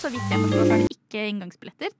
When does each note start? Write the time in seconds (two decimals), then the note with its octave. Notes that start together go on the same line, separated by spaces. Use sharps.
0.15 G#2 G3
0.31 G3 A3 D#4 E4 A4
0.51 D4 E4 F4 G#4 C5 D5
0.70 A3 B3